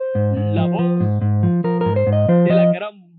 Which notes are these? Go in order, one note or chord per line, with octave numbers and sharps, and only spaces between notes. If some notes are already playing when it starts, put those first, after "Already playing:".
Already playing: C5
G#2
G#2
F3
F3
G#2
G#2
F3
F3 A#4
G#2 A#4
C5
G#2
D#5
F3 C5
F3 D#5